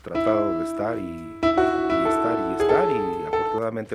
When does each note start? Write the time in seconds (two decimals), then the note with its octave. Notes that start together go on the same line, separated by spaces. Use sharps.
0.15 E4
1.43 E4
1.57 F#4
1.90 E4
2.05 A4
2.60 G#4
2.69 A4
3.33 A4